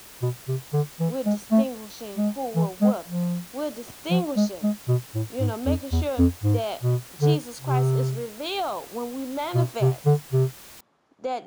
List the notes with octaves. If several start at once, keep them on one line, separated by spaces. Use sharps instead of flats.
B2
C3
D3
E3
G#3
A3
G#3
E3
G#3
F3
F3
G#3
G#3
B2
A2
G#2
F2
E2
F2
G#2
B2
D3
C3
B2
C3
D3
C3